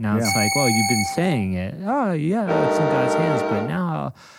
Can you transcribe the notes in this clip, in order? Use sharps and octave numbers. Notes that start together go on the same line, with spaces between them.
G5 C#7
G2 A3 D#4 A#4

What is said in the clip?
Now it's like, well, you've been saying it. Oh, yeah, it's in God's hands. But now,